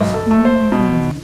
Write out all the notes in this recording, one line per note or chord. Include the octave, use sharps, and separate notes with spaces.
B1
A4
A3
C5
B2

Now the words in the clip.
うん。